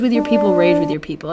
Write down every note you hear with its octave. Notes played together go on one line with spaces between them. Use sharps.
D4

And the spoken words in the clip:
with your people, rage with your people.